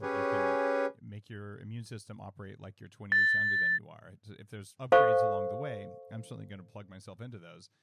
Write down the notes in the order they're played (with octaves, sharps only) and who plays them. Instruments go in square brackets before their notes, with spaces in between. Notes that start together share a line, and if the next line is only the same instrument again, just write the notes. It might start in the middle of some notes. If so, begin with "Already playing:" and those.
[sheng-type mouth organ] C#4 G4 G#4 B4 C#5
[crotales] A6
[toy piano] A4 C5 F5 C#6